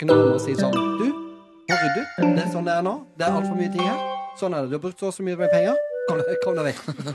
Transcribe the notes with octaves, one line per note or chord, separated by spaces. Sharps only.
A2 D#3 D#4 G4 B4 E6
G3
E4 D6
F5 F6 F#6 A6 A#6 C#7
F3 F#3 D4
G3
C5 G5 C#6
D5
B4